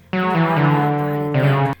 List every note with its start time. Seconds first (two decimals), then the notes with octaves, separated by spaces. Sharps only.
0.13 F#3
0.35 E3
0.57 D3
1.34 C3
1.43 C#3